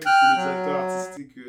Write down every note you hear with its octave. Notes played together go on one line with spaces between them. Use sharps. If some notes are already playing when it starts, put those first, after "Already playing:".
G5 F6 F#6
F#3